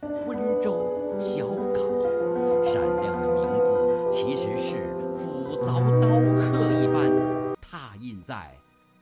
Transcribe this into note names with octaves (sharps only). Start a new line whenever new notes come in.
D4
D4
B3
D4
G#4
G#4
D4
G3
B3
G3
B3
G#4
B3
F4
F3
B3
F4
F4
F3
F4
B3
F3
B3
F3
B4
B4
G4
C4
F3
C4
F3
G4
C4
C4
C4
B4
B2
B2
D#4
D#4
G4
G4
D#4
G4
D#4
G4
G4
G4